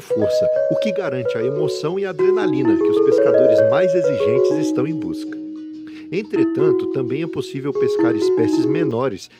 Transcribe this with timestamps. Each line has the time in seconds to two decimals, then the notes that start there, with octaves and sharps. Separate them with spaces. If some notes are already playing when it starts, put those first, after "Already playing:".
0.10 B4
0.22 D#5
0.33 D#5
0.56 C#5
1.25 B4
1.41 A4
1.56 F#4
2.19 F#4
2.42 D#4
2.65 E4
2.81 G#4
2.97 A4
3.12 B4
3.18 C#5
3.26 B4
3.34 D#5
3.58 C#5
4.04 B4
4.20 G#4
4.36 F#4
4.51 D#4
6.36 E4
6.59 F#4
7.75 G#4
7.99 E4
8.22 F#4
8.37 D#4
8.53 E4
8.63 G#4
8.69 F#4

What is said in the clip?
força, o que garante a emoção e a adrenalina que os pescadores mais exigentes estão em busca. Entretanto, também é possível pescar espécies menores